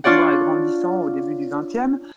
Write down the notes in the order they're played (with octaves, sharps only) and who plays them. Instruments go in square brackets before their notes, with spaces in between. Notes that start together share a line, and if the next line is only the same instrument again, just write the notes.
[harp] D4 F4 C#5 D5 F#5